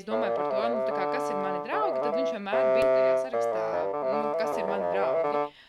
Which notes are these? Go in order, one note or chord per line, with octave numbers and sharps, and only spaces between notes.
A2
A#2
D3
C3
A#2
C3
D3
D3
E3
C3
D3
E3
C3
A#2
A2
F2
G2
D3
C3
D3
D3
E3
D3
E2
E2
G2
F2
G2
C3
E3
D3
D3